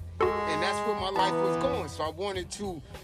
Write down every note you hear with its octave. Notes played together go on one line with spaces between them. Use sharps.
G#3 F#4 A4
E3 B3 A5 A#5